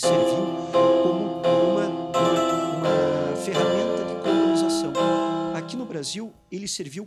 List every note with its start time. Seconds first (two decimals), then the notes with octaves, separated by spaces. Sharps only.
0.03 E2 C3 F3 D5
0.73 E2 C3 F3
1.44 E2 C3 F3
2.14 E2 C3 F3 E5
2.25 D5
2.36 E5
2.49 E5
2.84 F2 D3 G3
3.54 F2 D3 G3 D5
4.25 E2 E3 G3
4.95 E3 G3 C5